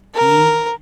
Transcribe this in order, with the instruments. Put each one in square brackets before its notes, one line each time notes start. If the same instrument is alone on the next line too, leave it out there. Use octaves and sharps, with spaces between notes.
[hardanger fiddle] A#4